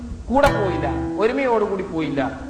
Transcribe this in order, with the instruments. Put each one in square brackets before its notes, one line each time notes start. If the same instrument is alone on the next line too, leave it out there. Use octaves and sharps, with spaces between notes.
[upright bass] E2
[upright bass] D2 B2 [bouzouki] E3 G5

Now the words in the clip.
കൂടെ പോയില്ല ഒരുമയോടുകൂടി പോയില്ല.